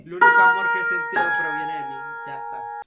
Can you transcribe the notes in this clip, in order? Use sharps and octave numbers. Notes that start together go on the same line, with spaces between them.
A#4
G#5